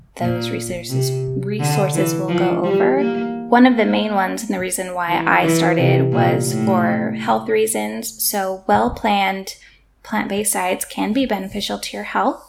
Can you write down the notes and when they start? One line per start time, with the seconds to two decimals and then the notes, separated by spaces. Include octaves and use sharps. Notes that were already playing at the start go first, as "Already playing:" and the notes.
0.20 A#2
0.89 C3
1.60 D3
1.94 E3
2.28 F3
2.63 G3
2.98 A#3
3.69 A#3
5.08 E3
5.43 E3
5.78 C3
6.12 A#2
6.47 A2